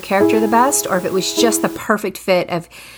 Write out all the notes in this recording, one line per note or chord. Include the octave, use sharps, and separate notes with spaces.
E4 G#4
E4 G#4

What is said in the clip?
character the best or if it was just the perfect fit of